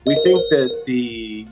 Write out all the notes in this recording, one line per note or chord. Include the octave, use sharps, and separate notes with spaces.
D#5
A#4
C5
A#4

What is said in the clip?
we think that the